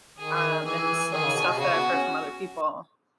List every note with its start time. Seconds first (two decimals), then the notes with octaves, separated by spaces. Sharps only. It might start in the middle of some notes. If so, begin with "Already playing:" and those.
0.17 D#3 G#4
0.65 E3 G#4
0.80 E3
0.96 E3
1.12 D#3 G#4
1.23 C#3
1.35 B2
1.47 B2
1.58 C#3 F#4
1.75 B3
1.91 C#4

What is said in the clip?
um, and s- stuff that I've heard from other people